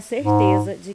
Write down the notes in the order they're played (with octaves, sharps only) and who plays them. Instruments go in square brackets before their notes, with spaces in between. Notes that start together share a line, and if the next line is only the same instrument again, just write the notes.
[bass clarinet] G#2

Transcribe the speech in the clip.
certeza de